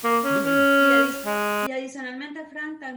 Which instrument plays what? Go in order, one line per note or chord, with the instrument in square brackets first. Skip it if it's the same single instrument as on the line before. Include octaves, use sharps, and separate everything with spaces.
[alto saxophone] A#3
C#4
C#4
G#3